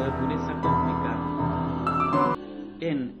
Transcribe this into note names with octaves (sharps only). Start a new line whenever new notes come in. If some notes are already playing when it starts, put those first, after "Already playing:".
Already playing: E1 E2 C3
E1 E2 C3 B5
E1 E2 C3
E6
D6
D3 F#3 B3 C6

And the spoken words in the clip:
de pureza cósmica en,